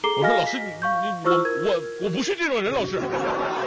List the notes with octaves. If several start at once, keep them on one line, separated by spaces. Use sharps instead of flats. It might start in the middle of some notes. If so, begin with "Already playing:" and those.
G#4 A4 A#5 D6 C7 G7
F#4 D#5 F5 G#5 F6 A#6
B6
F5 C#6 G6
E4 F4 C5 C#6 E6 F6
A#4 G#6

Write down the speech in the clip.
我说老师，你你我我我不是这种人，老师。